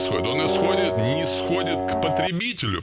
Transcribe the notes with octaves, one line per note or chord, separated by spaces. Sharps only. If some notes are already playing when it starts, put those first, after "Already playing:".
Already playing: F#2 F#3
G3
A3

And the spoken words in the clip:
сходит? Он исходит, не сходит к потребителю,